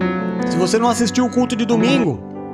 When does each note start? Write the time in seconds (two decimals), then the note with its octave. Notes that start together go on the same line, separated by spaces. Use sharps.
0.01 F#3
1.72 E3
1.80 F#3
1.87 E3